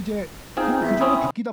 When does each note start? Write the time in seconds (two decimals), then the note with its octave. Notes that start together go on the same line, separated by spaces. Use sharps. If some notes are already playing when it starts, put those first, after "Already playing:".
0.57 C4 D#4 F4 G#4
0.82 E2 E5
1.01 C4 C#4 E4 D#6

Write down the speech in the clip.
이제 그 규정이 바뀌다